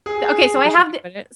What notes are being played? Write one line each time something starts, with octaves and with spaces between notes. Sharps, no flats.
G#4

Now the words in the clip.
Okay, so I wish you have could th- quit it.